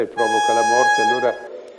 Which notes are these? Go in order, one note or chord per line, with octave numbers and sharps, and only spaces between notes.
G#5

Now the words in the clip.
e provoca la morte, allora